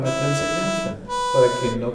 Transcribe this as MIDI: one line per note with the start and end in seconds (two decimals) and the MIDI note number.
0.05 0.90 64
1.07 1.72 71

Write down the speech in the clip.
nuestra enseñanza, para que no